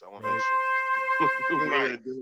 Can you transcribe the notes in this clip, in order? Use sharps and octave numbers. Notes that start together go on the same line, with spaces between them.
C5